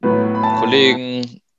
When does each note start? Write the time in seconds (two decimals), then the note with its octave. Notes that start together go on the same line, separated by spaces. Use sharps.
0.03 A2 F#3 B3 B4
0.35 B5
0.43 A5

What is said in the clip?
Kollegen,